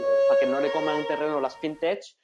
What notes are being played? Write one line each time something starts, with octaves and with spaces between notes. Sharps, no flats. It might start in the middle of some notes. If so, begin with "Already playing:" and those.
Already playing: C#5
A#4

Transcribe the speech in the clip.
para que no le coman terreno las fintech,